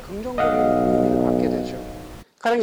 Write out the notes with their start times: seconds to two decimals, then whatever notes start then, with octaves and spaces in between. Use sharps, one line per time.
0.38 B1 D#5 F5 F#5